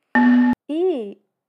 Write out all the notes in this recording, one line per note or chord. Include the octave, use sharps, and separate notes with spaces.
B3